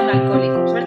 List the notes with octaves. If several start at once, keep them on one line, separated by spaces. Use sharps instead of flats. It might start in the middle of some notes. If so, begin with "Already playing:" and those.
Already playing: C4 G4
C3
C4
F3